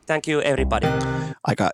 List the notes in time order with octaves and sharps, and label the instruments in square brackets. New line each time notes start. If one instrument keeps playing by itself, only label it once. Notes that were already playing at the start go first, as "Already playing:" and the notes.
[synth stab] C2
[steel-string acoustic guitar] C3 [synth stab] D#3 F#6